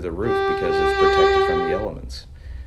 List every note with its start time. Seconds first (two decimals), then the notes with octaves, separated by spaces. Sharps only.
0.24 G4
0.70 G4